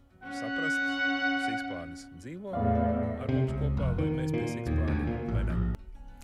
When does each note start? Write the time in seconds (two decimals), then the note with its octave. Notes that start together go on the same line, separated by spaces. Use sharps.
0.23 C#4 F#5
2.53 E2 A2 B3 D5 F5
3.29 C3
3.48 C#2
3.77 F1
3.98 D#3
4.34 A#2
4.67 D#2
4.88 D2
5.07 A#2
5.28 A1
5.50 A#1